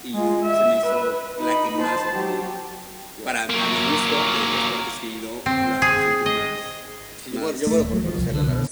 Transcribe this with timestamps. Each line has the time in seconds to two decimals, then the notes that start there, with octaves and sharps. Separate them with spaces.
0.14 G#3 F4
0.43 E5
0.87 B4
1.39 D#4 B5
1.81 C5 A5
2.13 F#3 G4
3.50 F#3 A#3
5.46 C4
5.82 G#4
6.26 D#5
7.67 A3
7.80 D#1
7.93 F#3
8.04 F3
8.18 C2
8.34 D3
8.47 B2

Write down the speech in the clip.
y se me hizo la que más ha tenido, para a mi gusto, de los parques que he ido, la atracción que más... Sí, yo, más- yo muero por conocerla, la verdad